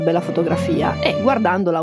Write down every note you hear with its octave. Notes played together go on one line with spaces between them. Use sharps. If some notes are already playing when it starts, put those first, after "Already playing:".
Already playing: D5
C3 D#3 G3 B3
F#2 C#3 F3 A3 C4 C#5
E2 C3 D#3 D5
G2 D3 G3